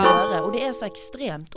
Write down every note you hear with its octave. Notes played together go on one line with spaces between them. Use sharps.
D#4 E4 A4 C5 G#5 C#6